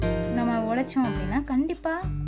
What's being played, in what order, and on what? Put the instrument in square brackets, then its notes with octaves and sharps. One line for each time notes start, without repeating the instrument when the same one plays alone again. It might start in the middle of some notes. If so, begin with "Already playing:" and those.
[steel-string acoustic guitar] F3 D#4 A#4
D3 D4 G4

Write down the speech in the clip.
நம்ம உழைச்சோம் அப்படின்னா கண்டிப்பாக